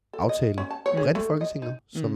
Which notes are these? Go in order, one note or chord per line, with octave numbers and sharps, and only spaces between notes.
A4
D#5
C#4
A5
C#5
G#4
A3
D#5
D#4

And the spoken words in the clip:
aftale Mm. bredt i Folketinget, som Mm.